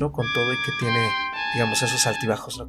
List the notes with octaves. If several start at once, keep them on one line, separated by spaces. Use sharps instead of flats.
D6 G#6
G5 C6
G#5 A5